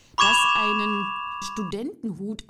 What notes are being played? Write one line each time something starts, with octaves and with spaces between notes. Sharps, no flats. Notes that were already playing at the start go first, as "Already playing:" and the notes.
B5 C#6 D6 G#6 E7 F7